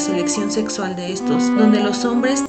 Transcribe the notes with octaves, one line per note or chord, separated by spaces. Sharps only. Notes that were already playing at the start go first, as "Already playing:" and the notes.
Already playing: D4
B3
C#4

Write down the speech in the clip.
selección sexual de estos, donde los hombres